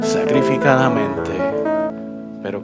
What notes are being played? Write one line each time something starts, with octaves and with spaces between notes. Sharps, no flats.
A3
D3
C3
B4
E3
C#3
E2
C#4
D3
D#4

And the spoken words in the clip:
sacrificadamente, pero